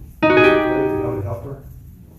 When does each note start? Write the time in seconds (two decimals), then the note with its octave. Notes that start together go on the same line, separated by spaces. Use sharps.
0.22 D#4
0.30 F#4
0.37 G#4
0.44 G4